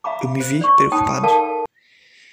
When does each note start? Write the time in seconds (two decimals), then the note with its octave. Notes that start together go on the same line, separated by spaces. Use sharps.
0.04 E5 F5 A#5 B5 D6
0.40 C5
0.61 D5 C#6
0.92 D#4 C#5 G5 A5 B5 D#6
1.23 A4 A#4 D5 F5 G5 A5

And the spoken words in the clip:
Eu me vi preocupado.